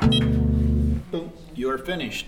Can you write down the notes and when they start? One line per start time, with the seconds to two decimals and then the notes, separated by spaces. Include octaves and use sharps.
0.02 D2 B2